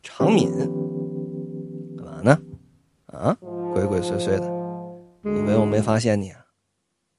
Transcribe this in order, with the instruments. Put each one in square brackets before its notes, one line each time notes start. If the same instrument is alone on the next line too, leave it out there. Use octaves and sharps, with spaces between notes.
[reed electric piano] D#3 F3 B3 C#4 G4 B4
[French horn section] G#2 F3
[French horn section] D2 [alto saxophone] G#3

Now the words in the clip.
常敏。干嘛呢？啊，鬼鬼祟祟的，以为我没发现你啊？